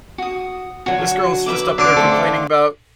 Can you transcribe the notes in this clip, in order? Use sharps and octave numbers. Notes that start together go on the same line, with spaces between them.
F#4 D#6
D3 F#3 F#4
B4 E5 D6
D3 C#4 A5 C6 D6
C#3 A3 C4 A4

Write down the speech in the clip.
This girl's just up there complaining about